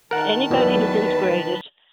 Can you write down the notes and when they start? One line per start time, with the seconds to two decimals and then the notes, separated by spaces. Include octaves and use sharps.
0.11 D#3 A#4 F#5 A5
0.51 E2 B2 F#3 B4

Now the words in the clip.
anybody who's integrated